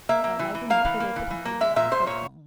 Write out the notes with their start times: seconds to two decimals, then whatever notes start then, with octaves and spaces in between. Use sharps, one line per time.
0.09 A#3 E5
0.24 A#3
0.39 E3
0.55 E3
0.70 A#3 F5
0.85 E3
1.00 A#3
1.16 E3
1.30 E3
1.45 A#3
1.61 G#3 E5
1.76 A#2 E5
1.91 A#2 C5
2.07 A#2 C#5